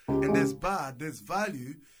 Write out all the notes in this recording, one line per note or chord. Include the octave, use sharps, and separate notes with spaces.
C#2 G4
C#3 G#3